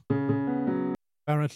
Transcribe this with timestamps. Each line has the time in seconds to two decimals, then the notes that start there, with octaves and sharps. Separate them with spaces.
0.10 C#3
0.29 C#3
0.47 B3
0.67 F#3